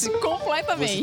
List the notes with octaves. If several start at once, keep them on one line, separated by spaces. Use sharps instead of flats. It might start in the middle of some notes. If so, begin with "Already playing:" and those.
A4
A#4
C#6
G5
D5